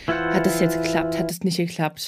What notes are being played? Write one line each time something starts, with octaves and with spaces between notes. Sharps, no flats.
E3 E4 F4 C5 F#5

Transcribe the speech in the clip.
Hat es jetzt geklappt? Hat es nicht geklappt?